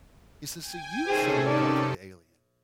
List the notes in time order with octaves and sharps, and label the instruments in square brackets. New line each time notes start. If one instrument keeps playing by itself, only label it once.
[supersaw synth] G5 G#5
[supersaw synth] C3 C#4 A4 [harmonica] D#3 G#4 C5
[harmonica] D#3 D5